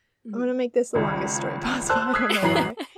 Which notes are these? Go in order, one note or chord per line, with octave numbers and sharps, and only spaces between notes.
G#1 C#2
C5 A5 E6 F#6
D#6 E6 F#6 G#6 B6 C7
A1 F#2 E3 A#5 C7 F#7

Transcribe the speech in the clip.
Mm-hmm. I'm gonna make this the longest story possible. I don't know why.